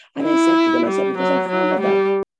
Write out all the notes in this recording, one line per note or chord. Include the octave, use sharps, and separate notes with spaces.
E4
G3
F#3
F#3
G3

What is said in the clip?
And i said to them i said because i found that that